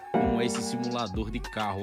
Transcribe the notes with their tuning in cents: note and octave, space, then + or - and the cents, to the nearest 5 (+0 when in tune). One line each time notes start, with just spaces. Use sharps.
G3 +0 A#3 -30 F#5 -30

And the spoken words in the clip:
como esse simulador de carro.